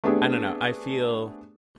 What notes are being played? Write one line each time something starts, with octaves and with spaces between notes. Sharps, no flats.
A3 B3 C4 D4 G4 G#4